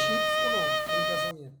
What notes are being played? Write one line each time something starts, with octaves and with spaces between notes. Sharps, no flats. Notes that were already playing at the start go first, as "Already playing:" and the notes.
Already playing: D#5
D#5